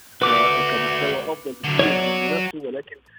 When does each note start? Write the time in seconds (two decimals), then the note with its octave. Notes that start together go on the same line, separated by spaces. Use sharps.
0.22 A3 F#4 B4 D6
1.64 D3 F#3
1.79 F#3 F#4 C#5 D5